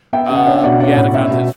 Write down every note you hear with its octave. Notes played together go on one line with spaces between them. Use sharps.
B3 E5 G5
C#3
F#5
D4 C#5 E5
B2 D5 F#5
C#4 D5 F#5
A2
C#4 C#5 E5
B2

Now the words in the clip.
Uh, we had a contest.